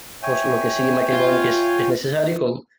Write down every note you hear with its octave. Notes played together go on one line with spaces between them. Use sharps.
C#5 E5 G5 G#5
F4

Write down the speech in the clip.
pues, el que sigui en aquell moment que és, és necessari, com